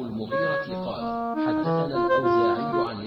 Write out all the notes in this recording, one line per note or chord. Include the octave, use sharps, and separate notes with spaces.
C#5
F#3
A#3
D#4
E3
F4
C5
F4
A#3
F4